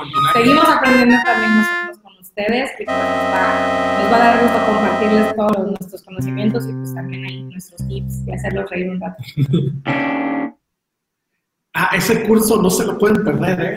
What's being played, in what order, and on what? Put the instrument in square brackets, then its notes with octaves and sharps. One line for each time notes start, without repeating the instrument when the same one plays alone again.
[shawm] D#6
D#5
C5
A#5
F4
[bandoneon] F#2 C4 D#5 E5
[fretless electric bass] C3
C2
[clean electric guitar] D#2 C#4 D4